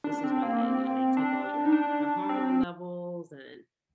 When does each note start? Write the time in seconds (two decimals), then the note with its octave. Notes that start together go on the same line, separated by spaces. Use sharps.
0.04 D4
0.24 C4
0.43 A#3
0.61 C4
1.17 D4
1.65 D#4
1.72 D4
2.29 C4